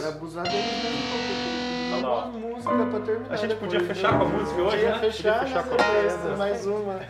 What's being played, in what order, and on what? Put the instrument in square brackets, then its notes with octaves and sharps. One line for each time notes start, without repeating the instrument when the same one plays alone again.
[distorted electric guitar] B3 F5
[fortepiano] B3 D5 C6
D2
[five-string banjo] G#3 A#4 D#5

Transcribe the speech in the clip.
quero abusar deles mais um pouco. Eu queria pedir mais uma música pra terminar. A gente depois, podia fechar com a música hoje, Podia né? fechar, Podia fechar com a música. mais uma.